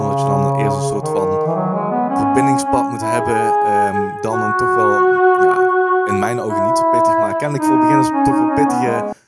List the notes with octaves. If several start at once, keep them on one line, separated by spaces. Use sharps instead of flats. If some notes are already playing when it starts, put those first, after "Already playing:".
Already playing: C#3
D#3
E3
F#3
G#3
B3
C#4
C#4
E4
G#4
F#4
E4
D#4
C#4
D#4
C#4
B3
G#3